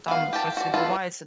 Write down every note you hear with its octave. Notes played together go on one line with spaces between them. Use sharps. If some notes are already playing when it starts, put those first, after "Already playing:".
B3 F5
G4 A5
F#4 D5
B3 E4 F4 A4 B4